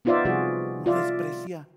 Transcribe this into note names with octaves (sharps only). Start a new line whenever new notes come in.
B3 D#4 F4 C5 D5 E5
C3 F3 G3 F4 F#4 G#4
F4 D5 E5